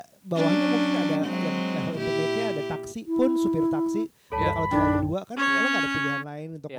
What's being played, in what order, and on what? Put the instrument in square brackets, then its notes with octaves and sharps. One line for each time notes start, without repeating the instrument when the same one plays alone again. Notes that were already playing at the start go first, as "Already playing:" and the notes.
[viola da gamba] F#3 C#4 D4
F#3 G#3 C4
A#2 E4 G4
[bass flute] E4
[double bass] D2 G2 [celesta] A4 C#5 A5 [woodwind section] B5
[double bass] A#1 F#2 [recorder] D4 [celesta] D#4 A4 G5
[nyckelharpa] C#4 C#5